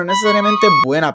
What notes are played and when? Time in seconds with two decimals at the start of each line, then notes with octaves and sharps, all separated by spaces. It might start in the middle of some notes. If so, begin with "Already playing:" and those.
0.08 B5
0.24 C#6
0.42 D#6
0.59 C#6